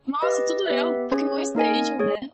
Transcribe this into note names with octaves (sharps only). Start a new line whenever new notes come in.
G4 B4 D#5
B3 G4 B4 E5
C#4 G#4 C#5
A#3 D#4 A#4 D#5 G#5
G#4 C#5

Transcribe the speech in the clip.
Nossa, tudo eu. Pokémon Stadium, né?